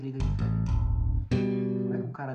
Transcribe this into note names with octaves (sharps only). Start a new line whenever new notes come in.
G1
A1
D1 G1
B2 G3